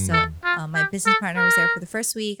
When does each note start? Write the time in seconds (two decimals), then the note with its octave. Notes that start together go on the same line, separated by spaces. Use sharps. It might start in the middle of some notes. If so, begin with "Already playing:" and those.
0.13 A4
0.44 F4
0.75 G4
1.06 A4
1.37 A#4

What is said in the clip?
So Mm. um, my business partner was there for the first week.